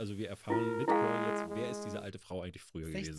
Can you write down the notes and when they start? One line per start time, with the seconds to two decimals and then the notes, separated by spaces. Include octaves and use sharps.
0.50 E4 F4 A#4
0.88 G#3 E4 G#4 F5
1.49 G#3